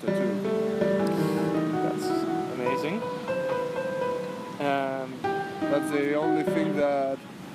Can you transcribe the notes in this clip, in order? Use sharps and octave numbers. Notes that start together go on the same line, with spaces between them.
G3
A3
G3
E3
D#3
E3
D#4
F#4
F#4
E4
F#4
B4
B4
C5
B4
C5
B4
G4
D#4
F#4
G3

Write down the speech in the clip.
tattoo. That's amazing. Um, That's the only thing that